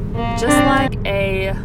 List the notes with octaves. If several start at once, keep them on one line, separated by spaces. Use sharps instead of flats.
A#3
C4 D4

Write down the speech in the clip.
just like a